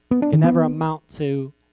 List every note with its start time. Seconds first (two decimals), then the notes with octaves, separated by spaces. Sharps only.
0.11 B3
0.22 D4
0.33 D#3
0.44 B3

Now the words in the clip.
I can never amount to,